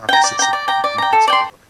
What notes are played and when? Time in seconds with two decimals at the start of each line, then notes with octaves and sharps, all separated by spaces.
0.09 G5 A#5
0.24 D5
0.39 G5 A#5
0.53 D5
0.68 G5 A#5
0.84 D5
0.98 G5 A#5
1.13 A4
1.28 D5 G5 C6